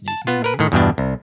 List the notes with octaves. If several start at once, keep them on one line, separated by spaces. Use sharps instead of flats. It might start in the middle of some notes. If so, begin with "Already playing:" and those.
A5
B3 F4
A#4 B4
A2 D#3
E2 G2 B2 D4
C2